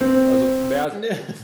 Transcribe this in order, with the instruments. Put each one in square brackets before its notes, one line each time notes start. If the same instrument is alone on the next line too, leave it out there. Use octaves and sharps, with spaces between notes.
[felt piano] C4